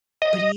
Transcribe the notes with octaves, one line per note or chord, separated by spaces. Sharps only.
D#5